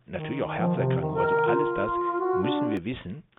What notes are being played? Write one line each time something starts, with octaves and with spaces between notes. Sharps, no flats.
D#3
F3
C3
D#3
A#4
F4
F#4
D4